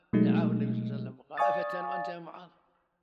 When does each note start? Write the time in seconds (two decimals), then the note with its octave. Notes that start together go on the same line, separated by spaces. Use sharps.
0.13 B2 F#3 G#3 A3 D#4
1.37 D5 F5 G#5 C#6 D#6 A6